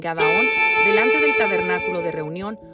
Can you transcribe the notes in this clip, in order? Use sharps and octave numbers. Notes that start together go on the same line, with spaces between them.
A4 D7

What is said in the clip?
Gabaón, delante del tabernáculo de reunión,